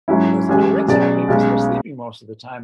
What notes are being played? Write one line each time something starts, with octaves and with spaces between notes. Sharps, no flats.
G#2 F#3 C#4 E4
A1 A2 G#3 C#4 G#4
B2 F#3 C#4 G#4 D5
B1 B2 G#3 C#4